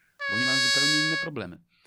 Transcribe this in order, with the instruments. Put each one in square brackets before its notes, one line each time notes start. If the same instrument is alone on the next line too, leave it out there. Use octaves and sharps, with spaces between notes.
[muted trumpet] C#5